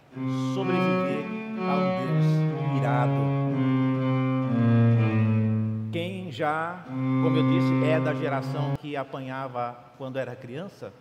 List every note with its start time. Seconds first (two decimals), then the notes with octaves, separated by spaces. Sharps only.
0.13 C3
0.62 F#3
1.10 A3
1.57 F#3
2.06 D#3
2.54 C#3
3.51 C3
3.99 C3
4.47 A#2
4.96 A2
6.90 C3
8.35 C#3